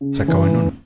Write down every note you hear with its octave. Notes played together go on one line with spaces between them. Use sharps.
C#3
E3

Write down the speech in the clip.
Se acabó en uno.